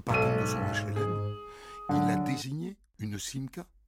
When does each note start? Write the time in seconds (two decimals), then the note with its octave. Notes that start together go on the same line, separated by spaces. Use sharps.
0.10 B1 G#2 A4 D#7
0.96 G#4
1.89 D3 F#3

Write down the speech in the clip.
parking de son HLM, il a désigné une Simca